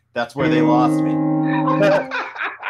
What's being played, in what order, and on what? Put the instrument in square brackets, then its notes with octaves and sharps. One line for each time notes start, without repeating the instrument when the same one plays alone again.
[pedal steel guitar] D#3 [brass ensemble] C4 C#4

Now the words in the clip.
That's where they lost me.